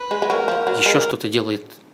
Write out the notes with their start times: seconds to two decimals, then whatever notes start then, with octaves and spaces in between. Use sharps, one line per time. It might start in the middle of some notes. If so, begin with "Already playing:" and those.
Already playing: B4
0.11 G#3
0.22 G#3
0.30 F#3 A#4
0.48 F3
0.67 F#3
0.86 G#3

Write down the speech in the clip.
еще что-то делает,